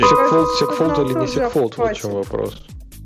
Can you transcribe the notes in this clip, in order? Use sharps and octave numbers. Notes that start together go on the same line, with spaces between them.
B4 B5 C6 D#6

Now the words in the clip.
Секфолд, секфолд или не секфолд, вот в чем вопрос.